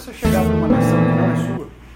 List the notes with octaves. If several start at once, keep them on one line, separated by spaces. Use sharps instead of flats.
E2 D#3 A3
A#2 E3 B3 C4